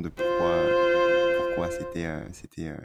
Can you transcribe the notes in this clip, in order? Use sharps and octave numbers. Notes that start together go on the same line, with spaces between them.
F4 C5